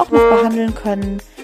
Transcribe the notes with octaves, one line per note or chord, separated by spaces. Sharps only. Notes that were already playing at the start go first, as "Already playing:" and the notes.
A#3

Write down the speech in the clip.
auch noch behandeln können.